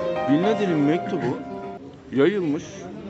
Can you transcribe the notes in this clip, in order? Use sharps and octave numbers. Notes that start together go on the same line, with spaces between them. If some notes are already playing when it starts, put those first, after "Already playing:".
Already playing: F3 A#3 C5 D#5
D#5 G5
C4
D5 F5
G3
C4
G3